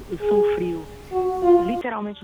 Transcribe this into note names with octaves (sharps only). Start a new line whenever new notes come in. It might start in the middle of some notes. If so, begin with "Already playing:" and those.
G#4
F#4
F4